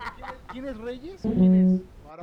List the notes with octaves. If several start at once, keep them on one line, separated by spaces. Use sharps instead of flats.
A3
B3
F#3